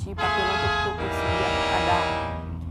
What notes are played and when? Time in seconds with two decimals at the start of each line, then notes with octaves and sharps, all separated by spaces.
0.18 A3 F4 G#4
0.98 E3 G3 A#3 C#4 D#4